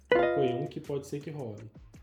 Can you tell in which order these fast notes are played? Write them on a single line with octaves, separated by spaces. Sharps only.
B4 F4 F5 D#5